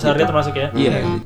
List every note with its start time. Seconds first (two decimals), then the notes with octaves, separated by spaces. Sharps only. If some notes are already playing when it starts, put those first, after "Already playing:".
0.22 G2 F#5 D#6 F6
0.70 A#2
1.02 G2 F3